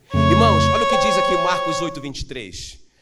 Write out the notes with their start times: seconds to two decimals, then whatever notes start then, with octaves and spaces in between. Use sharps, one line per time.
0.14 F2 C#3 A3 C#5
0.90 C5 G5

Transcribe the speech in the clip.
Irmãos, olha o que diz aqui Marcos 8, 23.